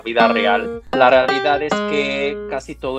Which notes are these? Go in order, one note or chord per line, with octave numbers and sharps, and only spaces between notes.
A#3
C4
G4
G#3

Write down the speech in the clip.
vida real, la realidad es que casi todo